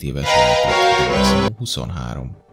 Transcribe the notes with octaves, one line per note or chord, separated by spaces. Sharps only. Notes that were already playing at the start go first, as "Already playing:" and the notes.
B4 D#5 F5 G5 G#5 A#5
F#4 A#4 C#5 F5 G5
C2 C3 C4 B4 C#5 G5